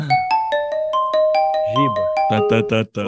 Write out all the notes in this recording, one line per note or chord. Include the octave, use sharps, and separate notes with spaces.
F#5
A5
D5
D#5
C6
D#5
G5
D#5
C6
D#5
G5
G#4